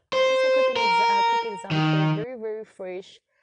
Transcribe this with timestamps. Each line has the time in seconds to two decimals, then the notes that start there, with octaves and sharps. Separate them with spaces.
0.13 C5
0.76 A#4
1.71 D#3